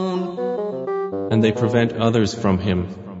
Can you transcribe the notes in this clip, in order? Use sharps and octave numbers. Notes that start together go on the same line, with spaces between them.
F4
B3
G#3
C3
G4
G2
G#3
B2
D#2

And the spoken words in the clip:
And they prevent others from him,